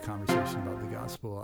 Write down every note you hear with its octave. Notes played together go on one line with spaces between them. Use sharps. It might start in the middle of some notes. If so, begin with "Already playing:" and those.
Already playing: D#4
C3 F3 C4 F4